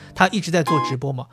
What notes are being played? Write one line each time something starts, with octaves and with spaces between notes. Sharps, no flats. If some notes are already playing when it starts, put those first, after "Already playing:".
Already playing: G1 G2
C3 F3 B3 D#4 G#5 C6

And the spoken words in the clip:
他一直在做直播嘛。